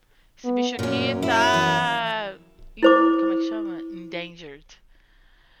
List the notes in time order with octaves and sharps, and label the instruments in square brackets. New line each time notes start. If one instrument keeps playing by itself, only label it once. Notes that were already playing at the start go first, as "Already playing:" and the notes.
[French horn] B3
[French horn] F#2 [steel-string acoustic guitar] A#2 C#4
[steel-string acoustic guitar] E4
E3
[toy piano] E4 C5 D6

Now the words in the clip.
esse bicho aqui tá em. Como é que chama? Endangered.